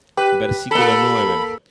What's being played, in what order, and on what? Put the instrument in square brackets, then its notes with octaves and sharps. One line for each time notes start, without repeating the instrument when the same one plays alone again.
[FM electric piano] G4 [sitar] B4
[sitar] A#3 A4 [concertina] B5